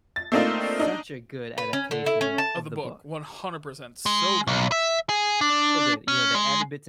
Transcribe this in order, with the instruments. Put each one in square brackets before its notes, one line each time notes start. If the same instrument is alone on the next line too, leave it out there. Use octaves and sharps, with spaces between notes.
[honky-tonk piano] A6
A3 A#3 C4 D4 D#4 F4
D4 D#4
[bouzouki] B4
C#4
D3
E4
C#4
A5
[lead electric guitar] G#3
B1
E5
G#4
D4
C#4
G#3